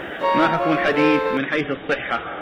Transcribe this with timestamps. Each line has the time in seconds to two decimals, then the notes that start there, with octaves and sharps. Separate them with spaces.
0.21 C#5 A#5
0.56 F4 C#5
0.92 A4 C5